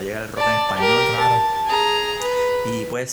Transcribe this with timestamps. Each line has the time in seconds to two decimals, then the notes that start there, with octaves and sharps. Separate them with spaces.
0.36 D5 A5
0.77 G4 A#4
1.19 A5
1.66 G#4 A#5
2.21 B4